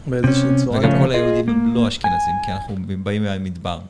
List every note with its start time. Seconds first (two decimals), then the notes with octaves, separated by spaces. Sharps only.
0.24 C3 C#4
0.83 C#3 F3 A3 C#4 F4
1.14 F4 G#4 D#5
1.48 A#3
2.04 G#5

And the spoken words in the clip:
באיזושהי צורה. וגם אתה- כל היהודים הם לא אשכנזים, כי אנחנו באים מהמדבר.